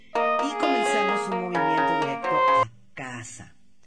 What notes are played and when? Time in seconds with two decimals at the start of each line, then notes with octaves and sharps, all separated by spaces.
0.15 A#3 D#5
0.39 A#3
0.50 G#4
0.63 F4
0.86 C#4
1.09 A#3
1.32 A#3
1.55 C#3 A#4
1.77 C#3
2.02 A#3
2.24 F#3 C5
2.48 C#3